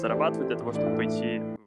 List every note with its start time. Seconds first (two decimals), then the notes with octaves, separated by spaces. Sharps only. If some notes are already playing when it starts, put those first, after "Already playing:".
Already playing: E3 C5
0.09 A3 C4 E4 G4 D5
0.25 E3
0.39 A3 C4 E4 G4
0.56 A2
0.71 E3 A3 D4 D5
0.86 A2 E5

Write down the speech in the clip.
зарабатывать для того, чтобы пойти